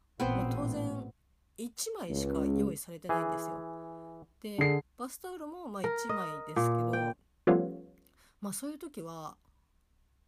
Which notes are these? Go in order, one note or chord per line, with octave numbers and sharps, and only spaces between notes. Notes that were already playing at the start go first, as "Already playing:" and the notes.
A1 A#2 B3 C4 C5
C#2
E3 G#4
D3 G#4 C7
A#4
D#5
A#2
G5
F3 G3 A3 B3 C#4 F4